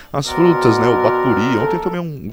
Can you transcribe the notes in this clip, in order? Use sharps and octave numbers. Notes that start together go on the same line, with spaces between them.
B2 C4 A#4 D5 F#5
A4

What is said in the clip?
As frutas, né? O bacuri. Ontem tomei um.